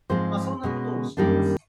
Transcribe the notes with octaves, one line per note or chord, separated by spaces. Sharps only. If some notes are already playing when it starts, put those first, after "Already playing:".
G#2 F3 G#3 C4 C5
B2 G#3 C#4
F#2 D#3 G3 A#3 D4